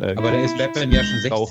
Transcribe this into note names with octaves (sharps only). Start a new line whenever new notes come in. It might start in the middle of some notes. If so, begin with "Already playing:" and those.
E4
G#3 G6 A#6